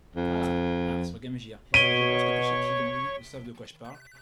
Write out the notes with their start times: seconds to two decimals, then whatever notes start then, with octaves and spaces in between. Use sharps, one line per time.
0.16 F2
1.74 B2 C#5 C#6 B6 D7 D#7 G7